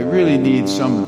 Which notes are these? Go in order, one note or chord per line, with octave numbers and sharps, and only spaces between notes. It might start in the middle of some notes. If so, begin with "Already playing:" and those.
Already playing: F2
G2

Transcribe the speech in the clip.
really need some